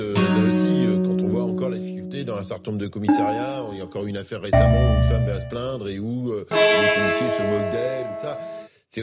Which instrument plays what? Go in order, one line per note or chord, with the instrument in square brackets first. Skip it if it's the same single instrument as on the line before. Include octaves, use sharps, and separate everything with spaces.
[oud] F#3 D#4 C#5
[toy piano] D4
[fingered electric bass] C#2 A3 [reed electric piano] B2 [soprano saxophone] D5 [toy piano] E5 G5
[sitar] G#3 A3 E4